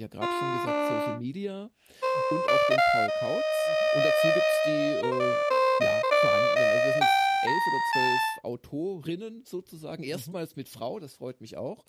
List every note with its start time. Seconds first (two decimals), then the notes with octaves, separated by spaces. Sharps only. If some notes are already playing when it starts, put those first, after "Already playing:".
0.22 F4
0.67 D4
2.03 C5
2.48 D5
2.71 D#5
2.78 F5
3.08 D#5
5.03 A#4
5.12 C5
5.20 D5
5.50 C5
5.81 D#5
6.03 C5
6.11 D5
6.56 D#5
7.01 G5
7.47 A#5
7.93 A5